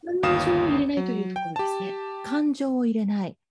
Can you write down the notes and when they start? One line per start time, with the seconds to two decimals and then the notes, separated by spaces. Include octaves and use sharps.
0.23 G1 D#2 F5 D#6 E7
0.97 F#3
1.36 G5
1.56 G4 A5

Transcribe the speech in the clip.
感情を入れないというところですね。感情を入れない。